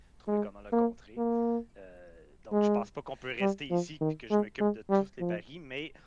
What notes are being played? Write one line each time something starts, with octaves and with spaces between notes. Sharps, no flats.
G#3
A#3
A#3
G#3
G3
F3
D#3
G#3
G#3
G3
F3